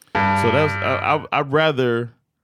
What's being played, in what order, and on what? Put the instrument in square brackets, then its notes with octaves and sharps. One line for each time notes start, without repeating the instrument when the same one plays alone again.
[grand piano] G2